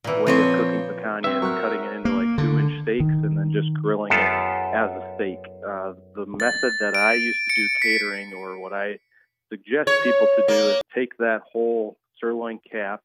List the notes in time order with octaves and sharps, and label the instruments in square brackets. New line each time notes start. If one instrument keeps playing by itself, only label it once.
[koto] A#2 E3
[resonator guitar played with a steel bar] F3 C4 C#5
[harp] C4 C#5 [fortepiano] B4 [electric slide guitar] E5
[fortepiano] F#3 [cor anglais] A#4 [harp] C#6 F#6
[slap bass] A#3
D3
[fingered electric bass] D#3
[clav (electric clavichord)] F#2 B3 F4 G4 A4 A5
[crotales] A6
D7
C#7
B6
[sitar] C#5
A#3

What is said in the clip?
way of cooking picanha is cutting it into like two inch steaks and then just grilling it as a steak. Uh, the method that I used to do catering, or what I suggest people to do, is take that whole sirloin cap.